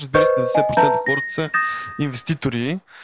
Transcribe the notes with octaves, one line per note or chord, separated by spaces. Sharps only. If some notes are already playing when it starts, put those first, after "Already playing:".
B4 C5 D#5 C#6 G6
D#5 G#5
B4 E5 A5 A#5 G6
A#6
D#6 G6 A6 A#6 E7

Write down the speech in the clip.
Разбира се, 90% от хората са инвеститори,